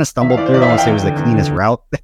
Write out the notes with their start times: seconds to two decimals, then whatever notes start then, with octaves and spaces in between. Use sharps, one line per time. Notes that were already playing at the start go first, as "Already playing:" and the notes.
0.21 E2 E5
0.30 F5
0.37 E3 D5
0.46 C5
0.54 E2 D5
0.62 E5
0.69 E3 F5
0.78 G5
0.86 E2
1.02 D3
1.18 E2
1.34 D3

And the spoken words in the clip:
of stumbled through. I don't want to say it was the cleanest route